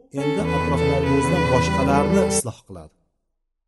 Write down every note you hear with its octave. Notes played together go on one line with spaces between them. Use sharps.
C#4 A4
E2
B4
E2
A4
C#3
C#3 B4
E2
E2
G3
G3 A4
G3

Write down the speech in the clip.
endi atrofdagi o'zidan boshqalarni isloh qiladi.